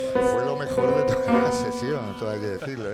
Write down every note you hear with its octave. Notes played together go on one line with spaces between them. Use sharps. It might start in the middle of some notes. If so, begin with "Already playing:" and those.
Already playing: C4
B3
C4
B3
C4
A#3
B3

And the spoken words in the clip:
fue lo mejor de toda la sesión, todo hay que decirlo.